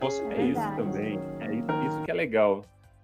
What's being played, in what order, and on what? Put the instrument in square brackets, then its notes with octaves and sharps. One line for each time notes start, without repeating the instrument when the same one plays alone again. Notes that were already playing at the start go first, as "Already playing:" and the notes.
[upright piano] C#4 G#4
A#3
D#3
F#3
C#4
A#3
D#3 A#4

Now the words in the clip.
É, é isso também. É isso, isso que é legal.